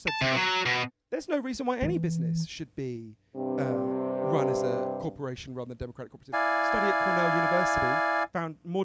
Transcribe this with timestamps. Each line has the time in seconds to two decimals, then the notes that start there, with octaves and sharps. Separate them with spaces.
0.08 A5
0.21 C3
0.36 F#3
0.66 B2
1.82 D#3 E3
3.36 G2 C3
6.33 E4 D5 F5 G#5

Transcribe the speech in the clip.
said to me, there's no reason why any business should be uh, run as a corporation rather than a democratic cooperative. Study at Cornell University found more